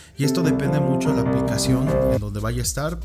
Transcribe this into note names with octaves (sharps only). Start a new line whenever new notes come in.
C3 A4
C2
F3
C3
C2 A#4
C2
C2
C3
C2 C5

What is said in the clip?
Y esto depende mucho de la aplicación en donde vaya a estar.